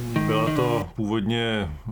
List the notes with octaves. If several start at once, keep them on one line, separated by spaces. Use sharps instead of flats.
D#3
D#3
D3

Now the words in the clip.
byla to původně,